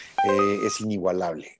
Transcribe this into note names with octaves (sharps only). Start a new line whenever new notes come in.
G5
C5
D#6